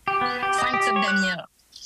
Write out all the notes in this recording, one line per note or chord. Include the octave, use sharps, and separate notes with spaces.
G4
B3
G4
D#5
G4
C#5
F#6